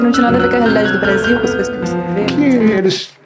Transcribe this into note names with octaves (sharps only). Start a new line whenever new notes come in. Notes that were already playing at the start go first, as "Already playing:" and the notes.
Already playing: G3 A#3 C#4 D#6 F6
E6 F#6
F#3
E6 F#6
C3 F6 G6
F#6 G#6
A3 F6 G6
F6 G6
B3
F3
C3
G#3